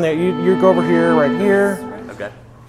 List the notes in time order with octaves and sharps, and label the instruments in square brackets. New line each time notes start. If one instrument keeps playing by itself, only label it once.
[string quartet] B3 A4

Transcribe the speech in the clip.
there. You, you go over here, right here. Okay.